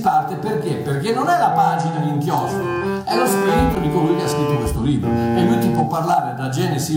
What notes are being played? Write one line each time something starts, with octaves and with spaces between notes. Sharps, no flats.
D3
C3
E3
D3
E3
F3
G3
F3
G3
F3
G3
E3
D3
A#2
D3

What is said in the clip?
parte, perché? Perché non è la pagina, l'inchiostro, è lo spirito di colui che ha scritto questo libro e lui ti può parlare da Genesi